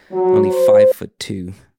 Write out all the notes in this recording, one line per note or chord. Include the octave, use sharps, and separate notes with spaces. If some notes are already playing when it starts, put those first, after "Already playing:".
F#3
C5